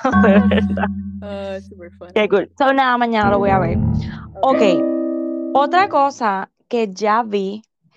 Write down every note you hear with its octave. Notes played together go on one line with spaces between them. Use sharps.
F2 G3 G#3 C#6
A#2 C#3 A#3
F1 G#3 C4
D#1 A#1 A2
C4 E4 D5 D#5